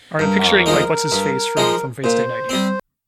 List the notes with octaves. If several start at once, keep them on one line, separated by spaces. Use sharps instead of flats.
G2 A#4
F3 G#3 D#4
G2
F3 G#3 D#4
A#2 C5
G3 C4